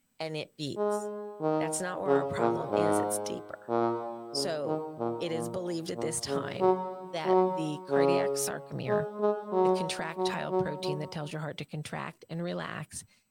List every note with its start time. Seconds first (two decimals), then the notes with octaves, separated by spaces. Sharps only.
0.77 G#3
1.41 D#3
2.07 C#3
2.39 A#2
2.71 G#2
3.69 A#2
4.33 C#3
4.66 D#3
4.99 A#2
5.31 A#2
5.95 A#2
6.28 C#3
6.61 F#3
7.25 F#3
7.91 C#3
8.88 G#3
9.20 G#3
9.52 F#3
10.17 F#3
10.50 F#3
10.82 F#3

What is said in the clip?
and it beats. That's not where our problem is, it's deeper. So, it is believed at this time that the cardiac sarcomere, the contractile protein that tells your heart to contract and relax,